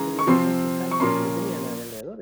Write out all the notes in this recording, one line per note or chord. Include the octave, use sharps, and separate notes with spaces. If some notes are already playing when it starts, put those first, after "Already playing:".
Already playing: C#3 E3 G#3 A#5
C#6
C3 F3 C4 C6
C#6
A#2 F3 A#3 C#4 C6